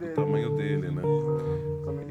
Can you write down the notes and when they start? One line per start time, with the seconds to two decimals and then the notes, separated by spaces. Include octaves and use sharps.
0.18 D3 A4
0.60 D3
1.04 D3 A#4
1.47 F2